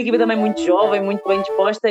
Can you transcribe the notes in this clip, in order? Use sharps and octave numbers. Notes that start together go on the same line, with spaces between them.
E4
A4 D5 F#5
E4
A4 D5 F#5
A4
D5 G5 C#6
A4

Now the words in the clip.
equipa também muito jovem, muito bem disposta